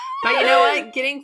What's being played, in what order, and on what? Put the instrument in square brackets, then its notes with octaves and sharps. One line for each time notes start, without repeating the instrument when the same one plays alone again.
[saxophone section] A#4
C#5
F5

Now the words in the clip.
you know what? Getting